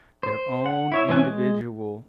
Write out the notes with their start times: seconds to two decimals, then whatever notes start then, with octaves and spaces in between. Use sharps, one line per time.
0.23 C5
0.66 F#5
0.92 E4 C#5 E5
1.09 E3 C4 C#4 G#5 F#6
1.23 G#3